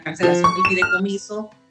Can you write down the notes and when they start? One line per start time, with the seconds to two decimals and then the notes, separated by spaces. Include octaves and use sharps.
0.23 F3
0.44 C#6
0.65 E7
0.82 F6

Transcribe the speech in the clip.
cancelación del fideicomiso